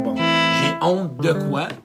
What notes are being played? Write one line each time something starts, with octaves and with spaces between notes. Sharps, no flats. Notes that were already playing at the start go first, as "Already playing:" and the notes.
Already playing: A3 C4
E3 E4
D3
G3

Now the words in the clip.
Bon, j'ai honte de quoi